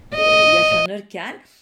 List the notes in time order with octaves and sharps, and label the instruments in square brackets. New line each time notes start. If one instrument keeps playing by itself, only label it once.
[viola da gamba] D#5